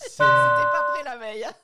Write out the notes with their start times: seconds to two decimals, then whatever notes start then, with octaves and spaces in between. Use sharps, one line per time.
0.20 D5 C6 F#6